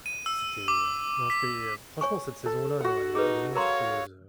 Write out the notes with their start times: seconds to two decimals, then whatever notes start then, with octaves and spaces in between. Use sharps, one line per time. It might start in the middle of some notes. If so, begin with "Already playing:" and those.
0.06 D#7
0.26 E6
0.68 D6
1.30 B6
2.01 C#5 G#5 C#6
2.46 A4
2.81 F#4 F#5
3.15 D#4 G#4 B4
3.55 A#4 C#5 F5 A#5 C6